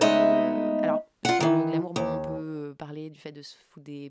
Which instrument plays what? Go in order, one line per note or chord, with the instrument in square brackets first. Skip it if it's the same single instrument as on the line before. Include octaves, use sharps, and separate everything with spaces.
[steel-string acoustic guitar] G#3 A3 B3 D#4 D#5 E5
F4 F#5
D#3 E3
D#2